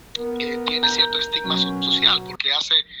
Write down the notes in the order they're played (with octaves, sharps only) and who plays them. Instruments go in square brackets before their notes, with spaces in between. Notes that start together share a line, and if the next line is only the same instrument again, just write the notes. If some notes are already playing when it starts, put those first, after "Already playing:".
[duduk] B3 [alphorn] A#4
[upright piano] A#5 G6
[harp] B2 F#3 [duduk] C#4